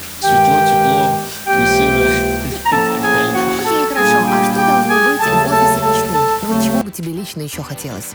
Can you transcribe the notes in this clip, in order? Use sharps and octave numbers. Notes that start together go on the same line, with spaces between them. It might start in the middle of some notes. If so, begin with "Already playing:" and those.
G2 D#3 G#3 G4 G5
C#2 C3 F3 A#3 G4 G5
A#5
A2 F3 A#3 C#4 A4 A5
G#4 G#5
F#4 F#5
A4 A5
A#2 G3 A#3 D4 G#4 G#5
G4 G5
G4 G5
G#4 G#5
D#2 C#3 F#3 A3 A4 A5
A4 A5
A4 A5
A4 A5
D#2 C#3 F#3 A3 C4